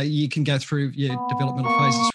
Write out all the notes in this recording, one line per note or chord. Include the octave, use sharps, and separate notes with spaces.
B3
A#3 A#4 C#6